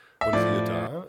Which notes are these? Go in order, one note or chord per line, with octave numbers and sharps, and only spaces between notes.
E5
A2 F3 D5